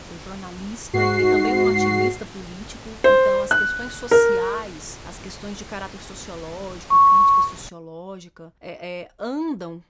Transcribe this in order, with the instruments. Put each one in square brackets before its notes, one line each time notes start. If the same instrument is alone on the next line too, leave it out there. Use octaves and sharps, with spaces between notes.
[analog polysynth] G#2 F#4 C7
[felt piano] C5
F#6
A#4
[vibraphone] C#6